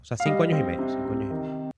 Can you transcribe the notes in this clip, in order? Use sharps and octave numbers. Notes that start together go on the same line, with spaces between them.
F5
G3 D#5
C4
C3
C3
D#3